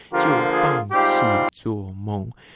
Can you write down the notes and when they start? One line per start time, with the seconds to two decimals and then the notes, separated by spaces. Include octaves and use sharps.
0.12 D3 F3 A#3 F4 G4 A#4
0.51 F4 G#4
0.91 G#2 G3 C4 F4 G4